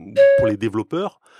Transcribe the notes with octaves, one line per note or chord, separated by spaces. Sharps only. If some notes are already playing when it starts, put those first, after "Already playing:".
C#5